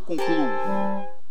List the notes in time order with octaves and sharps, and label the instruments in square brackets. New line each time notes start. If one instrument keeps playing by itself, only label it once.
[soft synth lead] G4 [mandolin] A4 A#4 A5 [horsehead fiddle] C5 G#5
[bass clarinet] G3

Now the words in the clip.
concluo